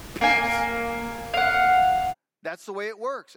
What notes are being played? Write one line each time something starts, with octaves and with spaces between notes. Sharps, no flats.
A#3 G#5
F5 F#5